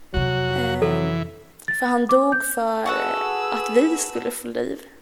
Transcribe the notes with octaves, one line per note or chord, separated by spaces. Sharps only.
F2 C3 F#3 F#4
E3 A4
A6
D6
G6
F#4 G#4 A4 B4 F#5 E6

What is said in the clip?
Ehm, för han dog för eh, att vi skulle få liv.